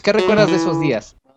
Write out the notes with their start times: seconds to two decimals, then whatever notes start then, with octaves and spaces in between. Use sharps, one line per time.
0.19 F#3
0.28 G#3
0.38 D#3
0.48 E3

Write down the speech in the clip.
¿Qué recuerdas de esos días?